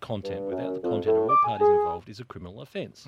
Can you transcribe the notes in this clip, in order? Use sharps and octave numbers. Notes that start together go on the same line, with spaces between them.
G2
F#2
F2
A2
D6
G#5
G#4